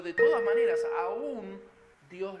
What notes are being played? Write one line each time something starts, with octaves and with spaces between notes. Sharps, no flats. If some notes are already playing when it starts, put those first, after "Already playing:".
A#4 A#6